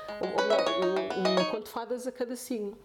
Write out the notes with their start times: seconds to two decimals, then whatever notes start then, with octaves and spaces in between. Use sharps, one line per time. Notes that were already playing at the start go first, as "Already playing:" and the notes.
Already playing: D#5
0.08 G#3
0.23 G#3
0.38 C#4 B4
0.50 C#4 E5
0.59 D#5
0.66 E3 C#5
0.82 D#4
0.96 E3
1.10 B3
1.25 E3 D#5
1.37 D#4 C#5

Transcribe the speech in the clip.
ou, ou melhor, um, conto fadas a cada signo.